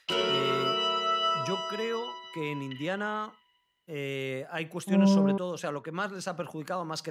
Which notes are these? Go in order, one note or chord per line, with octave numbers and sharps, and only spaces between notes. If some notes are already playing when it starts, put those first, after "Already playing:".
F#3 A3 A#4 E5 B5
G3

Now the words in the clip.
Eh, yo creo que en Indiana eh, hay cuestiones sobre todo, o sea, lo que más les ha perjudicado, más que